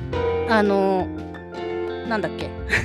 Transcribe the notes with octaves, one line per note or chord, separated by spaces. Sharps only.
D#4 F#4 A#4 B4 G5
F4 F#4 A4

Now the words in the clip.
あのなんだっけ？